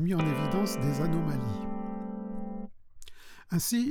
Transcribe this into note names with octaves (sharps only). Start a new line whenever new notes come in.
G3 A3 C4 G4 B4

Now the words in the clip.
mis en évidence des anomalies. Ainsi,